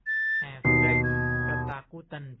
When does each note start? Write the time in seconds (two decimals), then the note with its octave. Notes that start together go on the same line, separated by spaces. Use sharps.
0.07 A6
0.65 D#2 B2 C7
1.04 G#6